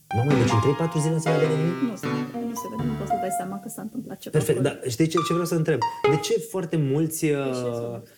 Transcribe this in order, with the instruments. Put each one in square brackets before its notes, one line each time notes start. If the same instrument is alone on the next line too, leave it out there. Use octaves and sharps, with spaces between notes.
[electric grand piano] G5
D2 C3 G3 B3
F5 G#5 A#5 C6 D6
C#4 F#4 G#4 B4 D#5 F5
C3
B2 D3
[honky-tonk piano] A#3
B5
D2
F5
[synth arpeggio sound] D6
A#5
G#4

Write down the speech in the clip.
Mamă, deci în 3-4 zile nu se mai vede nimic? Nu se mai vede. Nu se vede. Nu poți să dai seama că s-a întâmplat ceva Perfect, acolo. dar știi ce, ce vreau să întreb? De ce foarte mulți uh,